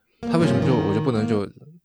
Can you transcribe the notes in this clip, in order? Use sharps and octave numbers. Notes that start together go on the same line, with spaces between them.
A#3
G2 C3 F3 A#3 C4 C#4
D#3
A#3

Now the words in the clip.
他为什么就我就不能就